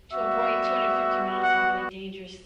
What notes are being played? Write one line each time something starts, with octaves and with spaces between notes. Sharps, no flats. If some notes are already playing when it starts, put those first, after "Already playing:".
G3 B3 F#4 E5
F#5